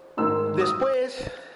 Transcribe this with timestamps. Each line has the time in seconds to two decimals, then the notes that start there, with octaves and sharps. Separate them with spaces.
0.17 G#2 D#3 G#3 D#4 E6
0.61 D#6